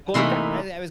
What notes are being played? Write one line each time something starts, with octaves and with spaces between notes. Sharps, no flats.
C3 E3 A3 A#3 D#4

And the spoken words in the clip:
corta, Eh, Es